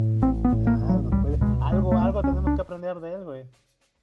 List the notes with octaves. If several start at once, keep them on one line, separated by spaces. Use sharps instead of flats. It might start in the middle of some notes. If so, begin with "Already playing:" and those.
Already playing: A2
A1 C4
B3
A2
A#3
A1
F#3
C#2 G3
B2 G#3
C#2 G#3
A3
C#2 A#3
C#4
C#2
D4